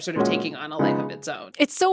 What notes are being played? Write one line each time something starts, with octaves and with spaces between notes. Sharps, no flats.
A#2 G#3 C#4 F#4
C#3 F3 G#3 B3 D#4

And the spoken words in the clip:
sort of taking on a life of its own. It's so